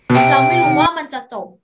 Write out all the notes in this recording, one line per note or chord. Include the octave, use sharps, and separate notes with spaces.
B2
C3 G5
D#3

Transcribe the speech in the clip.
เราไม่รู้ว่ามันจะจบ